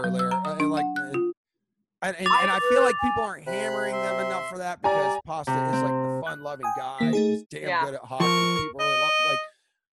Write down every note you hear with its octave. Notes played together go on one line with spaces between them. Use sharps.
F#3
E6
A#5
D#6
D4
F#5
F#6
F4
D6 A6 F7
B4
G#5
C3 B5 F#6
E5 C6
G3 D5 G#5 A#5
C3
C4
F#6
G5 G#5 D#6
D#3 A#3 B6
A3 D#4 G#4
F3 A#4 C#6
D#5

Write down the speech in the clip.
earlier uh, and like and and, and, I- and I feel like people aren't hammering them enough for that because Pasta is like the fun loving guy. He's damn Yeah. good at hockey. People really love like